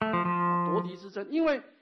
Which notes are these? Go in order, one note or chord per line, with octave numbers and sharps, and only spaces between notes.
A3
F3
F3